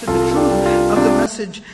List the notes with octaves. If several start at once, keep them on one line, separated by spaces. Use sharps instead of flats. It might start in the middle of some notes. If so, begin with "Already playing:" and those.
C2 F4 A4
A4
D4 G4
G3
F4
C3 D4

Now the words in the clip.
to the truth of the message